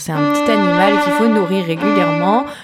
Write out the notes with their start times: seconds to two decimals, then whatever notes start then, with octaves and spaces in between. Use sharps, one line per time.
0.15 D4
1.77 D4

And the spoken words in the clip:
C'est un petit animal qu'il faut nourrir régulièrement